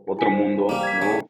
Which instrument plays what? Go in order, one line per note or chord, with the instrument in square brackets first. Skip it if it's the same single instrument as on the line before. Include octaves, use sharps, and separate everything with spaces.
[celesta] E4 G#5 B6
C5
[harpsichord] G3 A#3
[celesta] G#6 B6
[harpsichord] C#3